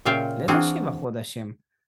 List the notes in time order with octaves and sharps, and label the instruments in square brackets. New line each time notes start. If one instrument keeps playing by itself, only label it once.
[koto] A#2 C#3 F4 E5 F5 G5
E3 C4 D4 F4 F#4 G#4